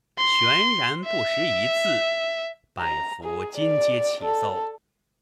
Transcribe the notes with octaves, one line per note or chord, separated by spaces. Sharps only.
C6
E5
A#5
G#4
D5
A4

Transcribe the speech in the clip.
全然不识一字，百幅金阶起奏。